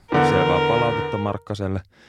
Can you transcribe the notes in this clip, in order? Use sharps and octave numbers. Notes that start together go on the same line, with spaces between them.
E2 D3 A#4 F#5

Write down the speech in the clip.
selvää palautetta Markkaselle.